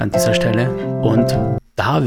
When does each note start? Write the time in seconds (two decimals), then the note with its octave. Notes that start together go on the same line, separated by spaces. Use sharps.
0.14 F3 C5 E5
0.31 F3
0.48 F3
0.66 G3
0.83 C3
1.00 C3
1.17 G3 C5 E5
1.32 A2 F5